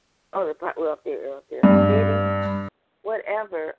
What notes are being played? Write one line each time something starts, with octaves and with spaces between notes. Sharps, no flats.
G2